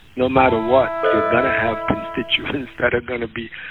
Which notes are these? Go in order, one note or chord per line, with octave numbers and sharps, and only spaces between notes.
E4 A5
A4 C5 D#5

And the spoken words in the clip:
no matter what, you're going to have constituents that are going to be